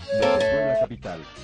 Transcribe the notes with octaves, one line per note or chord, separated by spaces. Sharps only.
C#5
A#3 C4 A4
A3